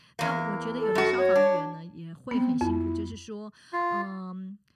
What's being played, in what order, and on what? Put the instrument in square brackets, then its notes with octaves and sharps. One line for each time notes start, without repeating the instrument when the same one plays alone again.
[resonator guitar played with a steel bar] E2 A#3
[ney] A4
[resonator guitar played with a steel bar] F#2 F#4
[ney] C#5
[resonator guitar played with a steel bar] D4
[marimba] B3 [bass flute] C4
[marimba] F2 [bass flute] E4
[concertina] F4